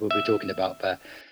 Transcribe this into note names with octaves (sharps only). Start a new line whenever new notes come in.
E5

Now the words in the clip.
what we're talking about. But